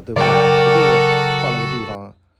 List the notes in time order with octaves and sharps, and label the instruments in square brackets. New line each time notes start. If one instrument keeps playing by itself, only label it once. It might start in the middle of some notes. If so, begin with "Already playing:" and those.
[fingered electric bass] C#3 F#3 [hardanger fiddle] F#4 A4 [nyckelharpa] A#4 [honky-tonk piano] D5 G5